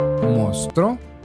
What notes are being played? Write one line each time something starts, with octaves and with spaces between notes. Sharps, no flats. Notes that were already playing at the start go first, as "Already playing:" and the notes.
Already playing: D3 C5
A3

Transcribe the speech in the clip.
mostró